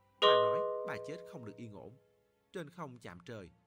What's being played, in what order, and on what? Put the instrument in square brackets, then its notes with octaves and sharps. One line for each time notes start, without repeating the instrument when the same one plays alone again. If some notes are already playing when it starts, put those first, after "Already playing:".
[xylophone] G#4 B4 D#5 C6 D6